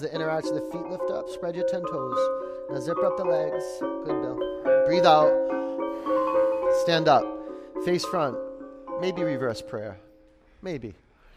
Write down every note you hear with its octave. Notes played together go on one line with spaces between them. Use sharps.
C#4 E4 G#4 C#5
D#4 F#4 C5
E4 G#4 C#5 E5 G#5
F#5 A5
F#4 C5 G#5 C6
F#4 C#5
E4 C5
D#4 A4 C#5 C6 D#6
C6 D#6
C#4 G#4 C5 C6 D#6
F#4 C#5
D#4 F#4 C#5
D#6
F#4 C5 A5 C#6
G#5 C6
F#4 C5 F#5 A5
D#5 F#5
F#4 C#5 D#5 F#5
C#4 E4 G#4 C#5
D#4 F#4 A4 C#5 D#5 F#5
F#4 C#5
C#4 G#4 C5 E5 G#5
E4 C5
C#4 E4 C5 D#5 F#5
C#4 E4 G#4 F#5 A5
E4 G#4 C#5
D#4 G#4 C5 C#6
C6
A5 C#6
E4 A4 C5
A5
F#4 C5 G#5 C6
E4 A4 C#5
D#4 G#4 C#5 F#5 A5
C#4 F#4 A4 C#5
D#4 F#4 A4 C#5
E4 A4 C#5 C6 D#6
A5 C#6
C#4 G#4 C5
C#4 G#4 C#5
C#4 E4 C5 G#5 C6
E5 G#5
D#4 A4 C5 F#5 A5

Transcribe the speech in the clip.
the inner arch of the feet lift up? Spread your 10 toes. Now zip up the legs. Good, Bill. Breathe out. Stand up. Face front. Maybe reverse prayer. Maybe.